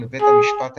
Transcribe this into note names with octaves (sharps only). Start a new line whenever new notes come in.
G#4